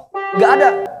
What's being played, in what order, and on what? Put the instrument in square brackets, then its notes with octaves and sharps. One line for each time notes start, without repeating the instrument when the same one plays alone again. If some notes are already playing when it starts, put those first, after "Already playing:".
[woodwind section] G4
G4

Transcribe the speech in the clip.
Enggak ada.